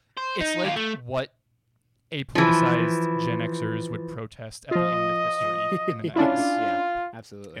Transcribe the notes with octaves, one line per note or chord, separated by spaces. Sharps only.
C5
D#4
D#2 F4
A3
E3 F3
F3 F4 D#5
C#4 D4 E4 F4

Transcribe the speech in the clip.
it's like what apoliticized Gen Xers would protest at the end of history in the nineties. yeah, absolutely.